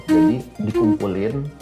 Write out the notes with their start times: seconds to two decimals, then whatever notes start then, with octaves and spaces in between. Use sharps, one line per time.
0.08 D#4
0.74 F4
0.84 D#4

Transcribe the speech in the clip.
Jadi dikumpulin